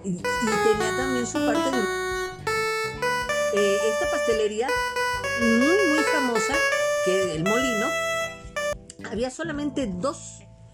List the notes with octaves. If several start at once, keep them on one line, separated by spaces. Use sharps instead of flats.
B4
A4
G#4
F#4
D4
E4
F#4
A4
B4
D5
D5
B4
B4
C#5
C#5
C#5
C#5
A4
B4
A4
C#5
D5
E5
D5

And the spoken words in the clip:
Y, tenía también su parte de... Eh, esta pastelería muy, muy famosa, que el molino, había solamente dos.